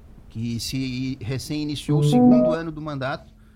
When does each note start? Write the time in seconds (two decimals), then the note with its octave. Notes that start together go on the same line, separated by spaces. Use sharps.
1.89 D3
2.13 B3
2.31 D#5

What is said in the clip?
Que se recém iniciou o segundo ano do mandato